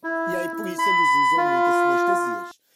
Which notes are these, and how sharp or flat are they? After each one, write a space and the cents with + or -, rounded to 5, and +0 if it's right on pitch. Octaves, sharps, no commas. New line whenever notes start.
E4 -5
B5 +20
F4 +0